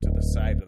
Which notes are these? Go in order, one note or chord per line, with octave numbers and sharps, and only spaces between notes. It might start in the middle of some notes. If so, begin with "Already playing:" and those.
D1